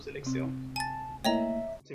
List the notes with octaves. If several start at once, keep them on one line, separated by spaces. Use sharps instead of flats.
C3 C4
G#5 A5 A6
A3 A#3 E4 C#5 D#5 E5 G5 A#5